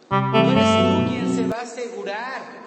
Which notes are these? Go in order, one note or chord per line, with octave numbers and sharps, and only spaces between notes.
C3 G3
E3 G3 A3 C4 G4
G2 A3
F#3 B3 F#4
B2
F#3 C4 F#4